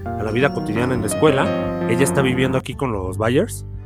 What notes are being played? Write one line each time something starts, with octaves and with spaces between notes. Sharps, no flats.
A#2 F5
A#2
F#3
D#3
F#2
F#2
G#1 D#5
C4 C#5
F3 D#5
C4
F3
F#2
C#2
F3